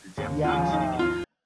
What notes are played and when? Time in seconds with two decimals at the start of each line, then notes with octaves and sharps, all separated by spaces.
0.17 D#2
0.44 F4
0.59 F3
0.72 D#4
0.99 F4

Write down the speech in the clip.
いていけない。